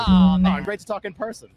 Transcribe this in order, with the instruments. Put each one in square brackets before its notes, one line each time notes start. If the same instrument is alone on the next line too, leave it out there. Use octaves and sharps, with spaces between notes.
[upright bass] F#3